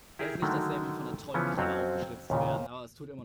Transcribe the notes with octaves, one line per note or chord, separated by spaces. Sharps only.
E4 G4 G#4 A#4
D3 D#3 F#3 G#3 A3
C#3 E3 F3 B3 C#4
F2 F#3 C4 C#4
D#2 A#2 C#3